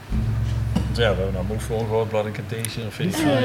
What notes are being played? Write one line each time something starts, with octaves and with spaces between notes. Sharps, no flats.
C2 A2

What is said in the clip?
Want ja, we hebben nou Move Floor gehoord, Blood Incantation, Ophidian Eye.